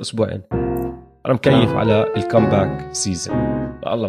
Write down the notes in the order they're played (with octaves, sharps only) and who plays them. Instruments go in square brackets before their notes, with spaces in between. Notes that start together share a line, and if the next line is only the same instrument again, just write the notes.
[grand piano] C2 C3 F3 A#3
D2 C3 E3 B4
B4
A#4
A4
F4
D2 C3 E3 G#3 C#4 F#4
C#2 B2 G#3 C4 D#4